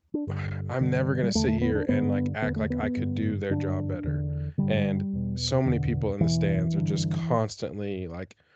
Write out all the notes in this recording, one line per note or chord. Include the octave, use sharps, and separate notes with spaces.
D4
G2 D3
G2 D3
G3
E2 D3 A3
A3
B3
D4
G2 D3 B3
E2 D3 B3
A3
B3
B3
G2 D3
G2 D3 D4
E2 D3
G2 D3 G3
E2 B2
E2 B2 D3
E2 B2 E3
G2 D3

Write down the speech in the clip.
i'm never going to sit here and like act like i could do their job better. And so many people in the stands are just constantly like